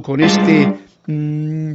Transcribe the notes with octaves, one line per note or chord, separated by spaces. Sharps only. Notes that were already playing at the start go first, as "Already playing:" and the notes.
G3 G#3 D4 F4